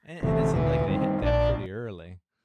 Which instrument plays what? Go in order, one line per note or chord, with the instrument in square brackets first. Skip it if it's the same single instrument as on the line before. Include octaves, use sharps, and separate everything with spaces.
[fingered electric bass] G1 C3 E3 [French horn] A3
[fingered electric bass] F1 D2 A#2 [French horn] E3
[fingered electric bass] G2 D#3 [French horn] C4
[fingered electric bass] A#1 [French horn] D4